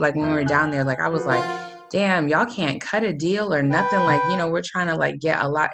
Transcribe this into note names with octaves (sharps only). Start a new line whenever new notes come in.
F2 E5 G6
G#5 F#6
F3 F#4 B4
F4 A#4 F#5
B4 G5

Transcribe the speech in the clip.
Like when we were down there, like I was like, damn, y'all can't cut a deal or nothing. Like, you know, we're trying to like get a lot.